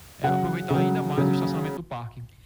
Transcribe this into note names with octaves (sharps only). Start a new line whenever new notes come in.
C#3 F#3 F#5
C#3 F#3
C#3 F#3